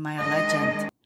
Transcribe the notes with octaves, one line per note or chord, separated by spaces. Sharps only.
D#3 G#3 D4 D#5